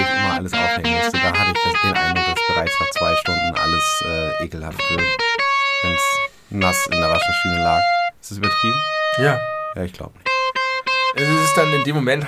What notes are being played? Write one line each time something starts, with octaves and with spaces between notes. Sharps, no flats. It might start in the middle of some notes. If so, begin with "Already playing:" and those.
Already playing: C4
A#3
A#3
C4
G#4
A#4
G#4
F#4
F#4
A#4
C#5
D#5
F5
D#5
C#5
C5
A#4
C#5
C#5
D#5
D#5
F5
D#5
C5
C5
C5
C#5